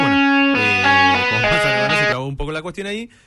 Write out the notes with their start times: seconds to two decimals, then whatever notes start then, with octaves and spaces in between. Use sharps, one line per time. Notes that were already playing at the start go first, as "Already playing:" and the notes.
Already playing: C#4
0.55 B3
0.84 C#4
1.15 B3
1.44 G#3
1.89 G#3